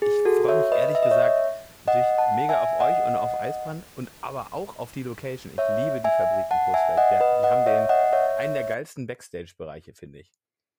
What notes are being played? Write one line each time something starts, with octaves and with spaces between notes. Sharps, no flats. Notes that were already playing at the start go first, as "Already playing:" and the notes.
G#4
F#4 A4
C#5 E5
B4 D#5
E5
D#5
C#5 E5
D#5 F#5
F#5 A5
E5 G#5
D#5 F#5
C#5 E5
E5 G#5
F#5 A5
E5 G#5
D#5 F#5
B4 D#5
D#5 F#5
C#5 E5
D#5 F#5
C#5 E5